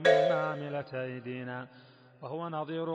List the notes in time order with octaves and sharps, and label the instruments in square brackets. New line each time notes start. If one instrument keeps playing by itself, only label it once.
[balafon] A4 C5 C#5 E5 F5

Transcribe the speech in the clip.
مما عملت أيدينا وهو نظير